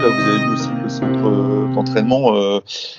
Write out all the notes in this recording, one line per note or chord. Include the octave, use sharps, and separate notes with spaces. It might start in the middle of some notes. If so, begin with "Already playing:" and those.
Already playing: C3 D#5
D#3
A#3
C3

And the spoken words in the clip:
Là, vous avez vu aussi que le centre euh, d'entraînement euh,